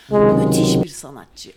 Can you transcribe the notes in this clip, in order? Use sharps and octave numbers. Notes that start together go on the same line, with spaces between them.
C#2 C3 D#3 F#3 G#3